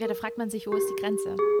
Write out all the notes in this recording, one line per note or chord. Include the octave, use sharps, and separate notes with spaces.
A#4
G4
G#4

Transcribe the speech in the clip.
Ja, da fragt man sich, wo ist die Grenze?